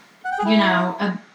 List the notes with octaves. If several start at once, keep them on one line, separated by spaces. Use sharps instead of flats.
F#5
G5
G#4
E4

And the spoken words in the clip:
you know, a